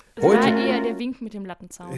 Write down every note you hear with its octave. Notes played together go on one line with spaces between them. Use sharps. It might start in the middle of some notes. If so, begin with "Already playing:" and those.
A3 C#4 F4 F#4 A#4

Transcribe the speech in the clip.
Es Heute, war eher der Wink mit dem Lattenzaun.